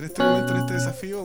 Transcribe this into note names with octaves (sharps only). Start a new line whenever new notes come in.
B2 C#4 F#6